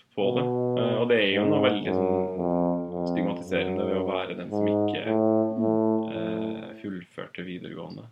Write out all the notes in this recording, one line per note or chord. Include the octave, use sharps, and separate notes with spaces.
B2
G#2
F#2
F2
F2
F#2
G#2
A2
A2
A2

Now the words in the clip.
på det. Eh, og det er jo noe veldig sånn stigmatiserende ved å være den som ikke Mm. eh, fullførte videregående.